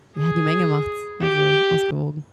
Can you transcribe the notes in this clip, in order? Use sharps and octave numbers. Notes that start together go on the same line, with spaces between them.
G#4
G4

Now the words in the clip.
ja, die Menge macht's. Also ausgewogen,